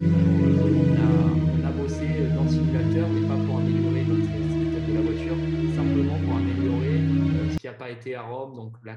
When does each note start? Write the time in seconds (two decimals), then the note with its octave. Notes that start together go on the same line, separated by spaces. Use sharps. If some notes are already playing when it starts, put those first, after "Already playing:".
Already playing: F#2 C#3 E3 B4
0.42 D#4
1.17 E2 D#3
1.92 D#4
2.67 G#2 D#3 E4
4.18 D#2 D#3 E4
5.68 F#2 D#3 C#4
7.19 E2 D#3 D#4